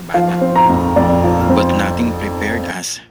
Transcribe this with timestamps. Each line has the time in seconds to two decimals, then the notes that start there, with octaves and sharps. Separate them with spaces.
0.14 F3 F5
0.41 C4
0.56 A#5
0.69 F2
0.96 F2 D5
1.24 F3
1.50 C4